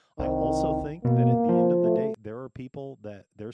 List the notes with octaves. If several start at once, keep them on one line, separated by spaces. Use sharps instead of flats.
C2 D#3
B2 A#3
F3
A3